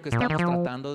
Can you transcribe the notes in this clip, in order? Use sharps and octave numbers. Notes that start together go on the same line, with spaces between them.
A#2
B3
D#3
F3